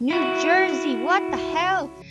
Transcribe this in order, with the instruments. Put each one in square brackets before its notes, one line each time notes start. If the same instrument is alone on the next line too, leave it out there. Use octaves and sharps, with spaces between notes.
[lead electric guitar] E4 F#4